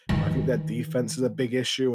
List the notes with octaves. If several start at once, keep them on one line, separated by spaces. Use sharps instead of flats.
D#3 E3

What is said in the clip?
but I think their defense is a big issue.